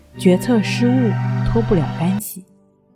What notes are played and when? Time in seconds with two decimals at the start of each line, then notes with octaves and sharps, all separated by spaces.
0.12 B2 G3 A#5
0.40 G5
0.69 F#5
0.97 E5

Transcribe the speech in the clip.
决策失误脱不了干系。